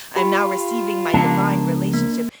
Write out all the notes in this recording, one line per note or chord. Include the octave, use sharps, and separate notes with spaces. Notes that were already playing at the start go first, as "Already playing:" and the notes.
F4 G4 B5
C#2 F3 B3 D4 A#4 A5
A#3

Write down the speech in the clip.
I'm now receiving my divine relationship.